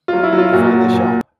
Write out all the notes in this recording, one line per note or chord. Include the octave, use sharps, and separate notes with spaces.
F#3 F4
E4
F#3
F4
A#2 F#4
F#3
A#2